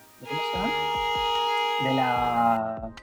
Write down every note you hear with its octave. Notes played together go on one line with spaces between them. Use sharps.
G#4 A#4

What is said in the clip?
¿cómo se llama? de la.